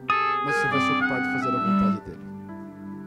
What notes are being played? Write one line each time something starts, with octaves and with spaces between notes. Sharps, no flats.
G#4 A4 D#6
A#4 G#5
C4 D5
F#5
E5
G3